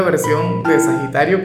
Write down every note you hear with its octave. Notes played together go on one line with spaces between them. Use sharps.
A#2 A#4 B5
E4 G5 A5 F6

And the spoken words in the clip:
versión de Sagitario,